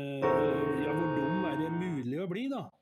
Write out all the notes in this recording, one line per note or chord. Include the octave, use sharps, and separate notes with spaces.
D#1 E2 D#4 A4 A#4 C5 C#6